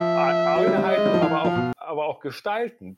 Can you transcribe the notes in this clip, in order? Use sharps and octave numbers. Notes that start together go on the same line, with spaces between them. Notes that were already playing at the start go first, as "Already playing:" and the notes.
Already playing: F3 E5
F#3
G3
G3
D#5
G#3
G3
F3
E3 F5
F3
B2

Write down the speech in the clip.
Einhalten, aber auch, aber auch gestalten.